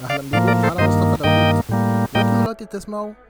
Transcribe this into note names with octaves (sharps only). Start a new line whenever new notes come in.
D5 F5
A2 F3 A#3 D5 F5
A#4 D5
A4 C5
G2 D#3 A#3 C5 D#5
G2 D#3 A#3 D#5 G5
A2 G3 A#3
A2 G3 A#3 D#5 G5